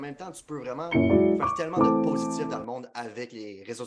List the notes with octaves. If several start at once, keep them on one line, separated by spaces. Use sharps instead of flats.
F#2 A#2 E4 C#7 G7
F#3 G#3 E4 F#4 D5
C#6 D6
E3 A3 C4 C5 A5 D6